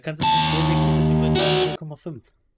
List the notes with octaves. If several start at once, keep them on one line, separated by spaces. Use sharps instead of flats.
D#2 A5
F#4 D5